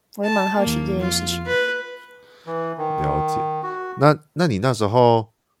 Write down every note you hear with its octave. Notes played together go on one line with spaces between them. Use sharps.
A5
A#3
F4
B4
E3
D#3
F#4